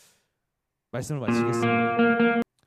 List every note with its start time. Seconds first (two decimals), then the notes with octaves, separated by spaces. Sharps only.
1.28 A#2
1.63 A#3
1.99 A#3
2.20 A#3